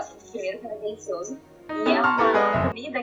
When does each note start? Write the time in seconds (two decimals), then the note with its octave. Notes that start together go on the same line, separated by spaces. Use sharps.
1.69 D#4
1.86 B3 C#4 E4 G4
2.04 A5 A#5 C6 C#6 F6
2.18 E4 G4 A4 B4 A#5
2.34 G#3 G#4 B4 D5 D#5 F#5
2.53 F#1 F2 E5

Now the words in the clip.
Assim, primeiro que era delicioso. E é uma comida